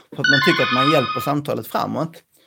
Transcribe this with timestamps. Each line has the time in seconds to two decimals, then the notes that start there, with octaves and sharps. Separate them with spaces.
0.24 F#6
0.33 A6
0.42 C6
0.50 C#6
0.59 D#6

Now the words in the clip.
För att man tycker att man hjälper samtalet framåt.